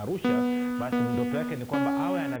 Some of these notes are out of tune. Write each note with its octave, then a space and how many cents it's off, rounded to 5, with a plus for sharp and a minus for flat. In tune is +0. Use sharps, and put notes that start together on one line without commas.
B3 -5
B3 -25
C#4 +10